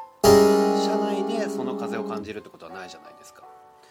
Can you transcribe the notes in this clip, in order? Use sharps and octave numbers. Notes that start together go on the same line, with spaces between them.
G3 G#3 C#4 E4 G#4 A#4